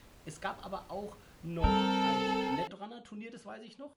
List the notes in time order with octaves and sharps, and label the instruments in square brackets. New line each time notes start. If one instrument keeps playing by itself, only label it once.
[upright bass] G3 [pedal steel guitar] C4 A#4 [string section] A4